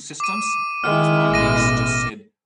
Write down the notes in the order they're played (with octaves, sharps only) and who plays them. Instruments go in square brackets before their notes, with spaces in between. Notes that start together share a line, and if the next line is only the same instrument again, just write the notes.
[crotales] D6 D#7
[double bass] D#3 [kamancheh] G#3 E4 [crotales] F6
[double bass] A1 B2 [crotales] D6 A#6 D#7